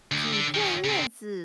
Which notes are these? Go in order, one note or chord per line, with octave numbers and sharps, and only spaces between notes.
D2
D3
D#3 C#4
C#3 C4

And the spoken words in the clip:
几片叶子？